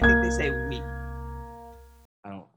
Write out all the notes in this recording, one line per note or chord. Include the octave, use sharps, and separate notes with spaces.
C2 A#3 D#4 G#6